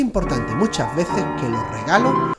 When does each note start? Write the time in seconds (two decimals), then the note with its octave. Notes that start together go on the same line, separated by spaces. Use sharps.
0.22 D#2 D3 F#3 C#6
0.51 C#6
0.75 G#5
0.80 A5
1.09 D#2 D3 F#3 A#5
1.53 B5
1.96 D2 C3 E3 C6
2.05 B5
2.15 C6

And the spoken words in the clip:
importante muchas veces que los regalos